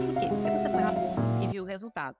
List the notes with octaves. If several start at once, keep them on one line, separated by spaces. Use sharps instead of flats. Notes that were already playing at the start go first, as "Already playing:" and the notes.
Already playing: C3 F#4 F#5
F5
G#3
E5
F#3 F#5
F5
E5
F5
A#2